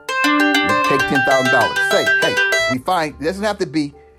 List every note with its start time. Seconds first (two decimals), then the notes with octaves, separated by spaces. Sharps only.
0.09 C5
0.24 D4
0.40 G4
0.54 D4
0.69 C5
0.84 D4
0.99 G4
1.15 G4
1.31 E5
1.45 G4
1.61 B4
1.76 G4
1.91 E5
2.06 G4
2.22 B4
2.37 G4
2.52 E5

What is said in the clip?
We take $10,000. Say, hey, we find it doesn't have to be